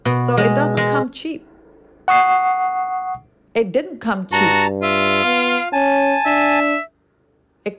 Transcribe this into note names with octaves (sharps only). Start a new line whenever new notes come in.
B2
G#3
G#3
F#5 C#6 D#6 C7
G2 F#4 A5 A#5
F4 E5
B3 F5
C#4 G#5 A5
D4 E5